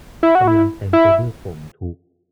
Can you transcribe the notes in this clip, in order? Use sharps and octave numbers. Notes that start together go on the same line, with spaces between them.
E4
F#4
E4
E4